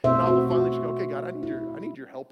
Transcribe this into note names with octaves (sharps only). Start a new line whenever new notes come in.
B2 A3 C4 E4 C5 E5
F#4
F#4
E4